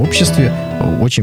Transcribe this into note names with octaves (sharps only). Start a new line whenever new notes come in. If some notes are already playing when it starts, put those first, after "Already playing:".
E2 E5
D5
E3 D5
E5
C3
B3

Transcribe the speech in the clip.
обществе очень